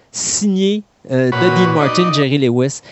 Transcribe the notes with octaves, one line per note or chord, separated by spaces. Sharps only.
A#2 F#4 B4 C#5 B5
D#4 D5 D#5